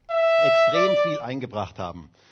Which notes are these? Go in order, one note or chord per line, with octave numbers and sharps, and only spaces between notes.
E5
D5